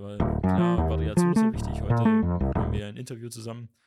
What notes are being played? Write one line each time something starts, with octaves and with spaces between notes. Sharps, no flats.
D1
F#2
F3
D#2
F3
A3
D1
A#2
A3
F2
C2
D#1